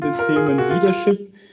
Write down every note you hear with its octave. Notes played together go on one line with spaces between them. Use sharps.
F4
A#4
G#4
G#4
F#4
F4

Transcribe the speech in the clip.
den Themen Leadership,